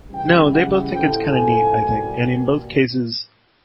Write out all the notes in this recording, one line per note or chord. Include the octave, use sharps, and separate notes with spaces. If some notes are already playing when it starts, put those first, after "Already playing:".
C#3 E3 G3 G5
F#5
A2 F3 A3 G5
G#5
B2 G3 A#3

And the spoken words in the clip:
No, they both think it's kind of neat. I think, and in both cases,